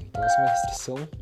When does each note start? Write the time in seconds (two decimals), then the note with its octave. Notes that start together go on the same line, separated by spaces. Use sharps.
0.15 F5
0.23 G6
0.30 G5